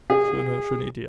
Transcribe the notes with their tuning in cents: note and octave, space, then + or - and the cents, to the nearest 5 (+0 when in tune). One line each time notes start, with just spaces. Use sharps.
G#4 -30